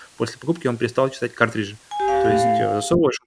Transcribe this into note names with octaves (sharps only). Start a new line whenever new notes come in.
G#5
G4
F5
G4
F5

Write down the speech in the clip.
после покупки он перестал читать картриджи. То есть mm-hmm. засовываешь,